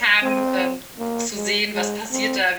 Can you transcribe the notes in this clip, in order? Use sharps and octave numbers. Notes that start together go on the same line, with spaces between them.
C4
A#3
G#3
G#3
C4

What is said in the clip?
haben ähm, zu sehen, was passiert da,